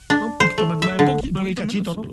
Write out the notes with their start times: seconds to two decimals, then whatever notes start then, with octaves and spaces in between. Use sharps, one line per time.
0.10 D4
0.40 C5
0.58 A3
0.82 E5
0.99 D3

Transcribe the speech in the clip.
¿No? Un poquito más, nueve, Poqui- nueve y poquito cachito, menos, ¿no?